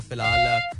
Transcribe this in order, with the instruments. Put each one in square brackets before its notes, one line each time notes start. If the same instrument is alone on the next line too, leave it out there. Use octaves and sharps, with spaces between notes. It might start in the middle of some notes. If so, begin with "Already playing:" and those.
[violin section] F5